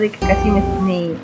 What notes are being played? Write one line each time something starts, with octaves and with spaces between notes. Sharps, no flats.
B1 F2 G4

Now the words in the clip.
de que casi me, me,